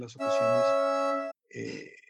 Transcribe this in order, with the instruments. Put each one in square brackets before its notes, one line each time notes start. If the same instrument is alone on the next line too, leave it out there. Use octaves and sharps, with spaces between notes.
[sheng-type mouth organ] C#4 E5 E6